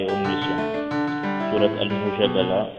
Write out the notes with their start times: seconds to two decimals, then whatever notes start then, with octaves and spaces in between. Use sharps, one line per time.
0.08 G4
0.24 D3
0.41 D3
0.58 A3
0.74 D4
0.91 D3
1.07 D3
1.23 G3
1.40 E4
1.57 A2
1.73 A2
1.90 G3
2.06 G4
2.23 B2
2.39 B2